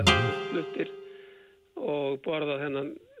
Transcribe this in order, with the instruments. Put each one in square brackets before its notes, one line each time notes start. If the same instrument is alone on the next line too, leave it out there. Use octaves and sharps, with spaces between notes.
[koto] G4 G#4 C5 F5